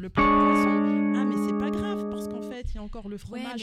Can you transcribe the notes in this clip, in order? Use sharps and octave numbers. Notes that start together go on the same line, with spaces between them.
G#3 D4 C#5